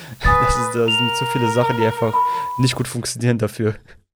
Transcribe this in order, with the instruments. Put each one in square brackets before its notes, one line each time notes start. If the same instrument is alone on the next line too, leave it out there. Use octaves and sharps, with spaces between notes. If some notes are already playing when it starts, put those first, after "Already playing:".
[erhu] B4 [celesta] G#5 D#6 A6
[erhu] A#4 [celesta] F7
[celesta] B5